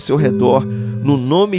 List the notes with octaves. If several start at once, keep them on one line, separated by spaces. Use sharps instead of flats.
G#2 G#3 G4
A#2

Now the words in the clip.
seu redor. No nome